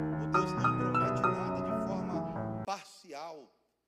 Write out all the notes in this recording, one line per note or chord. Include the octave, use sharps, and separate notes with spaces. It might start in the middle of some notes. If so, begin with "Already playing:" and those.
Already playing: D#2 D#3 A3
D#2
F#3 D#6
B2
D#6
B3
E6
C2
F#3 D#6
F#2
A3
F#1
E3
A2